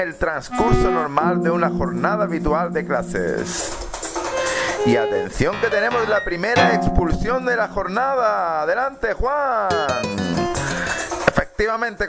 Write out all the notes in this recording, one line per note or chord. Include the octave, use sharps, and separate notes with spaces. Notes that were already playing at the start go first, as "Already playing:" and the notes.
B3
F#4
F3 F#3 A#3 F4
C5
G#4
A1
D5
D#2
A#6
F3 F#3 C4 G#5
G#4
D#5
B4
B3
F4
C#3
F2
E5